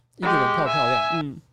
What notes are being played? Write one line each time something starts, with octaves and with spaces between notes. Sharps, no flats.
G#3 G4
E5 G#5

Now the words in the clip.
一个人漂不漂亮，嗯，